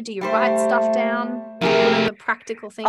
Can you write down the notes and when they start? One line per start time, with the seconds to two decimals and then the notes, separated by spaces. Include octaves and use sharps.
0.21 G3 A3 G4 C5
1.61 F2 C3 A3 E4 G4 G#4 A#4